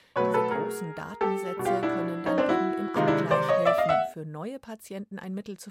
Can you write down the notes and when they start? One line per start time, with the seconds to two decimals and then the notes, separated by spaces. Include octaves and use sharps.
0.16 B2 F#3 A3 B4 C#5
0.34 A4 B4
0.51 G#4 A#4
1.21 G4 A4
1.57 B2 G3
1.65 F4 G4
1.83 D4 E4
2.26 C#4 D#4
2.38 C4 D4
2.49 E4 F#4
2.96 C3 D#3 G#3 D#4 F4
3.07 D4 E4
3.31 C5 D5
3.48 C#5 D#5
3.65 D5 E5
3.78 D#5 F5
3.89 E5 F#5